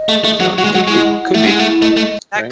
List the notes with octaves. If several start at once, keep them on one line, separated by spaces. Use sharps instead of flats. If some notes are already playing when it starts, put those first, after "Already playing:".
Already playing: D#5
A3 G#4
A3 G#4
F#3 G#4
F#3 C#6
G#3
F#3 D#5
G#3 E4
F#5
E4
A3 F#5
G#3 E4
A3
E4
A3 D#5
A3 D#5